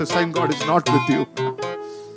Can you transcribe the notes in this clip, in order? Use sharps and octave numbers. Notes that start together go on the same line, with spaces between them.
F3 A3
B2
B3
A3 C4
B2 F4
A3
C3
F3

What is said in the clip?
a sign God is not with you.